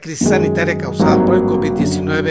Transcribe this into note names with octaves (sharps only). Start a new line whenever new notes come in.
F#2 D#3 G#3
G#1 G2 D#3 F#3 A#3
F#2 D3 F#3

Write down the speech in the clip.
crisis sanitaria causada por el COVID-19,